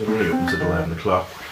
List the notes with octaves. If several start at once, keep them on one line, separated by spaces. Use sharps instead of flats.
A2
F#6
C4
A6
D#3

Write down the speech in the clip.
It only opens at eleven o'clock,